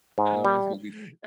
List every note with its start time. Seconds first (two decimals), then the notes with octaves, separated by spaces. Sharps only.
0.18 G#2
0.45 G3